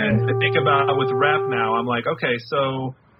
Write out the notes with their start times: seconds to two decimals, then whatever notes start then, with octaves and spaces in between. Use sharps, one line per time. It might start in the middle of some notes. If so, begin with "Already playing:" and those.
0.11 A#2 G4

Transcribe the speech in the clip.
And I think about with rap now, I'm like, okay, so